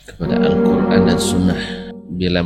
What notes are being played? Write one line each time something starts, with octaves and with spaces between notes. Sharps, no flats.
F#2 F#3 G3 A#3